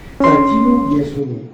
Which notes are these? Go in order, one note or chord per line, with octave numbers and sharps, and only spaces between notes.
C#4 C6